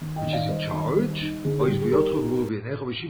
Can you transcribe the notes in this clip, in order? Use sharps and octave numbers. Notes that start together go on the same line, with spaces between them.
D#3
D#5 G5
D#3
D5 F5
G3 C5 D#5
D#3
G3
D#4
D3 G#4
G4
G3
G#4
D#4 G4 A#4
D#4